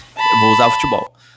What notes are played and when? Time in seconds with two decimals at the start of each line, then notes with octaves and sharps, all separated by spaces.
0.17 A5 B5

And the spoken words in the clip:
Eu vou usar futebol.